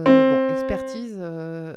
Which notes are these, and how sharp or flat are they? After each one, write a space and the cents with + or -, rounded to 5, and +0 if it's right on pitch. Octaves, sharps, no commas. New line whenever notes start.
C4 +15